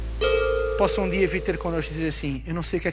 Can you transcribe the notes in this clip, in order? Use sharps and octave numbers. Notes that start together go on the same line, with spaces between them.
A4 A#4 C5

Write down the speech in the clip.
possam um dia vir ter connosco e dizer assim: Eu não sei o que é